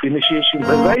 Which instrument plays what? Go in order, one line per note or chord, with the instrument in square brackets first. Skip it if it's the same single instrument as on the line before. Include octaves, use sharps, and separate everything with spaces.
[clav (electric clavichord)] E5 [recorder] F5
[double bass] F#1 [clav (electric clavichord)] A#3 [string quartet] A#4 A#5 C6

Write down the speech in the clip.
initiation. As I